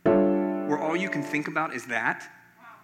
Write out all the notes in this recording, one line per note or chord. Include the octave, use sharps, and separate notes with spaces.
G3 D4 F4 A4 C#5 E5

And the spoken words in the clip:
where all you can think about is that?